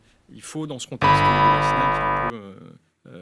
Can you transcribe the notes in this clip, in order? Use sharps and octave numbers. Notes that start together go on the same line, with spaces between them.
G1 B5